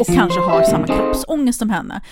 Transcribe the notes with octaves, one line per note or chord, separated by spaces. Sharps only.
F3
C5
G4 E5
G2 B2 D#3
C4 D#4 F#4 G#4 A4 C5